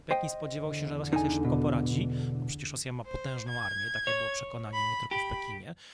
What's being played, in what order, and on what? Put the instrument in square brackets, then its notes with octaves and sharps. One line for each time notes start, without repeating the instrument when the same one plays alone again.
[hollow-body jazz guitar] C5 D#5 G5
[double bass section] E2 D3
[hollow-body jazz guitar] D#4 G#5
B2
[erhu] C5
G#6
[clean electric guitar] C#5
[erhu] B5
[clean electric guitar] G4 [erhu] B5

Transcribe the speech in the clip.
Pekin spodziewał się, że Rosja sobie szybko poradzi, bo przecież Rosja ma potężną armię, takie było przekonanie nie tylko w Pekinie.